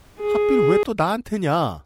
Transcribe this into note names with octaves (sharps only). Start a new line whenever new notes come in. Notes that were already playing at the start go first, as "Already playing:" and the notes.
G#4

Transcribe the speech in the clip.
하필 왜 또 나한테냐?